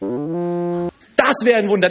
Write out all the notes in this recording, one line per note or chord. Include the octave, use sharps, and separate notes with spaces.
G2
B2
D3
E3
F3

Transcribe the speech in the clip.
Das wäre ein Wunder.